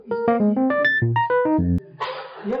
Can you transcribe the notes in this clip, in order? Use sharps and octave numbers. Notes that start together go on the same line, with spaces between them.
A#4
A#3
G#3
C4
D5
A6
A#2
A#5
B4
D#4
F2